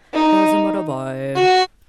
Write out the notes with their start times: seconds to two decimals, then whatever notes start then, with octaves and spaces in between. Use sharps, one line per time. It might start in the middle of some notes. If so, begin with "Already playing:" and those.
0.13 D#4
1.35 F#4